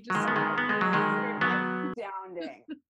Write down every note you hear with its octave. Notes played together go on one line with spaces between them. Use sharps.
F#3
D#3 G#3
B3
D#3 G#3
B3
G#3
F#3
D#3 G#3
F#3 B3